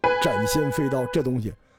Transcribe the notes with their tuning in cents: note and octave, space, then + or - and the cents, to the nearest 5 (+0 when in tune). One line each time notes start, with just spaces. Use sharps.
B4 +0 G#5 -10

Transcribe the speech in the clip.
斩仙飞刀，这东西。